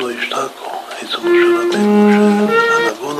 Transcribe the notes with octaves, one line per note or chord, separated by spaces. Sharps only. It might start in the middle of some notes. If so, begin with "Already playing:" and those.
F4
G#3
A#4